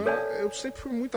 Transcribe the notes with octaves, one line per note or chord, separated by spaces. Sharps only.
A4 C#5 D5 G#5 A5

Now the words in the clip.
eu sempre fui muito